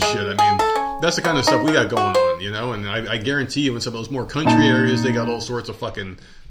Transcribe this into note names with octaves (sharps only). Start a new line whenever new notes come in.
G#3
G#4
A4
C#4
B3
D#4
D#3
F#4
C5
A#2 D#4 A5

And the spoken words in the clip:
shit. I mean, that's the kind of stuff we got going on, you know. And I, I guarantee you, in some of those more country areas, they got all sorts of fucking